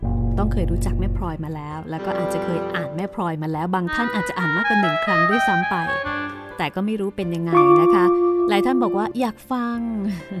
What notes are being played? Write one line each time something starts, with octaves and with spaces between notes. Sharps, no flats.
F#1 A#2
F2 B2 G3
D#4
B4
A#4
G#5
E5
D#5
G5
G#5
C#5
D4
F4 C#6 D6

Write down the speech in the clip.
ต้องเคยรู้จักแม่พลอยมาแล้ว แล้วก็อาจจะเคยอ่านแม่พลอยมาแล้ว บางท่านอาจจะอ่านมากกว่าหนึ่งครั้งด้วยซ้ำไปแต่ก็ไม่รู้เป็นยังไงนะคะหลายท่านบอกว่าอยากฟัง